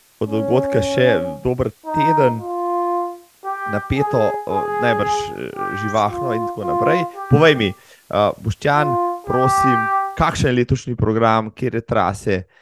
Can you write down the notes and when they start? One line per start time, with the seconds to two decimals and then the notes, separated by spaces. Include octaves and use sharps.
0.26 C#4
1.86 D#4
2.39 F4
3.44 G4
3.97 G#4
4.51 G#4
5.56 G4
6.09 F4
6.62 F4
7.15 G4
8.73 F4
9.27 G4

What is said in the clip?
od dogodka še dober teden, napeto, najbrž e, živahno in tako naprej. Povej mi, Boštjan, prosim, kakšen je letošnji program, kje je trase,